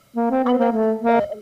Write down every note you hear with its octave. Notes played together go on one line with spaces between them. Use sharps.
A#3
C4
B3
A#3
A3
A#3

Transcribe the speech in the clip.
al,